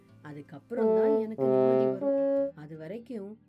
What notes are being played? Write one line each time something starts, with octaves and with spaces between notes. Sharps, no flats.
A3
C3
C#4